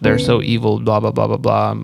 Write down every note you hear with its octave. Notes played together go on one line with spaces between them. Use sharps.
D2 D3 B3 C#4 B4 C#7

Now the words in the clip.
They're so evil, blah, blah, blah, blah, blah.